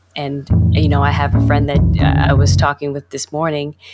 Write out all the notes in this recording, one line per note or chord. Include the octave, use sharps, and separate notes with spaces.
F2 A2 E3
D1 A2 B3 C#4
B1 F2 E3
G1 D#2 D3 C#4
A1 F#2 C#3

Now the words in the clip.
and you know, I have a friend that I was talking with this morning,